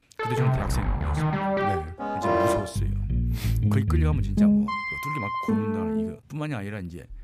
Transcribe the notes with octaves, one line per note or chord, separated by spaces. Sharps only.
A4
C3
E1
B1
G1
D2
D#3
G3
G4
G#3 B3 C#4
F#2 A2 G3 F4
G1
A#1
A1
G#2
D#2
G1
G#3
C6
A3